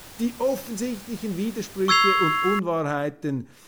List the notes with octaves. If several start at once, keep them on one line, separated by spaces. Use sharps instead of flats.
C#6 E6 G#6 C7 F7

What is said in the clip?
die offensichtlichen Widersprüche und Unwahrheiten